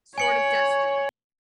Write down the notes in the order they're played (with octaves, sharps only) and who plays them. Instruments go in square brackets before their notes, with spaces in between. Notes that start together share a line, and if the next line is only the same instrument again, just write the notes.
[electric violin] C#5 [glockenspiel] G#5 C#7 F#7